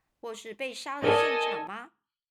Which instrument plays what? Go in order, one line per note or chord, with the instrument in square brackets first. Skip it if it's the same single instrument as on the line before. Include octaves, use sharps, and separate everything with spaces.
[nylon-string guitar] D#4 A#4 D5 [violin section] A4 D#5 G#5